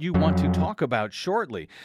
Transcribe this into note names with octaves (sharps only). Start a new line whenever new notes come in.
F2 F#3